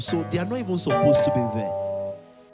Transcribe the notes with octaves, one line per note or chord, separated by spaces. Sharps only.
G#2
D#2 G4 D5
G2 G3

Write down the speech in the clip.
So they are not even supposed to be there.